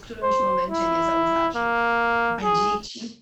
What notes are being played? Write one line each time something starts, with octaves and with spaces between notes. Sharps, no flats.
C5
E4
A#3
G#4